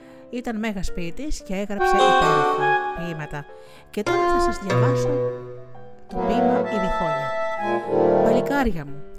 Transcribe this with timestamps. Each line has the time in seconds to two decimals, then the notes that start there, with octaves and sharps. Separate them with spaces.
1.80 F#4 G5
1.99 C4 G#4 C5
2.22 D4 A4 D#5
2.60 G#5
4.07 F4
4.70 B2
6.12 A2 F#3 A#3 B3
6.65 E5 A5
7.59 A#2 G#3 G#5
7.85 A#2 D#3 F3 G3 A3